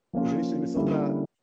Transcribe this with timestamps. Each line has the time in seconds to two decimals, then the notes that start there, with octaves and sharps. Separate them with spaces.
0.13 F3 A#3 C#4 F4
0.76 D3 G3 A#3 C#4 E4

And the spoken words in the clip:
os direitos de transmissão para